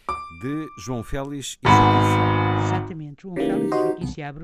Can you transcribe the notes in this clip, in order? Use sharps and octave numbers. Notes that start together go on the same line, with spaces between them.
D6
G#1 G#2 B3 B5
C#3 E3 A#3 D#4 G4
F#4 C5 D#5
B1 C#3 B3